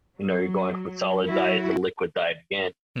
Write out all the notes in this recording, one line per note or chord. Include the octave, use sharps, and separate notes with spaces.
F#3
F#3 E4 F#4